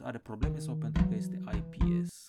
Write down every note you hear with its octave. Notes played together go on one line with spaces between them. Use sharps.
D#3
E3 F#3
E3
F3